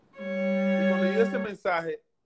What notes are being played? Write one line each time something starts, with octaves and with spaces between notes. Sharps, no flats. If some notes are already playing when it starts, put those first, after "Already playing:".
G3 C#5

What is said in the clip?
Y cuando yo ese mensaje,